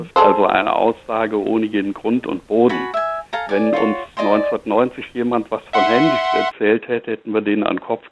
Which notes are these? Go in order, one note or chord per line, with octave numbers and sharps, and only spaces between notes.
G#4 A4 C5
F#4 G#5 A5 B5
E5 G#5
A4 F5 G#5 A#5
D5 G#5
F4 F#4 C#5
D5 D#5 G#5 C6
E5 F#5 C6